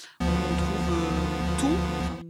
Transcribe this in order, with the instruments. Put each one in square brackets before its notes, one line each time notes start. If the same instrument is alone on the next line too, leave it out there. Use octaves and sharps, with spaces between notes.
[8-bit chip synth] D2 F3 B3